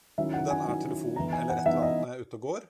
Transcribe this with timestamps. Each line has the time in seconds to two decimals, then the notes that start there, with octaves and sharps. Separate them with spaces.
0.18 D#3 F#3 C#4 E4 E5
0.34 F#5
0.50 G#5
0.67 D#3 F#3 C#4 E4
1.16 E3 B3 D#4 A#5
1.32 G#5
1.49 F#5
1.66 E3 B3 D#4 E5
1.82 D#5